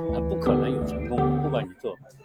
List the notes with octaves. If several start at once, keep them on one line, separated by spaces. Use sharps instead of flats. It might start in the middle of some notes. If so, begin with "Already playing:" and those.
Already playing: E3
D2
D3 B3 G4
D2
D3 B3 G4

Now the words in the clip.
不可能有成功的，不管你做